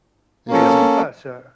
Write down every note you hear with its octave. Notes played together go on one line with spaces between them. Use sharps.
A#3 C#4 A4